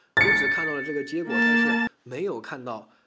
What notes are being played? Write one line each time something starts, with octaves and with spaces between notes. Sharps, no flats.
A6 C#7
A#3 A5